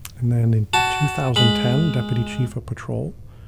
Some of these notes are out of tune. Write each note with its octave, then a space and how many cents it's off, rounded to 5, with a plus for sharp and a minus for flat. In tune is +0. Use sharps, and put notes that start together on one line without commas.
F#4 +15 A5 +0
G#3 +0 B5 +0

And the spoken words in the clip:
and then in 2010, deputy chief of patrol.